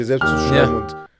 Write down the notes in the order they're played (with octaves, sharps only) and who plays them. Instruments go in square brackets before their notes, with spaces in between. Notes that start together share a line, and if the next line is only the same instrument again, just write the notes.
[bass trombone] D#2 [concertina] G4 [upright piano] F6